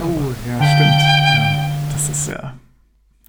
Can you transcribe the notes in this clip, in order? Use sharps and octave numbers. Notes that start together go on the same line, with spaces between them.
D3 F5 G5 B6